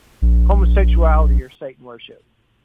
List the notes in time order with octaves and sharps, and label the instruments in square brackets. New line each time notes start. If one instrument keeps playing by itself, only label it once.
[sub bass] A#1